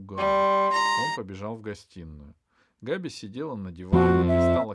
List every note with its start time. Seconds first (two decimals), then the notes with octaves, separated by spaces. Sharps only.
0.17 G3 C6
0.73 A#5
3.93 F2 F3 C4 F#4
4.28 E5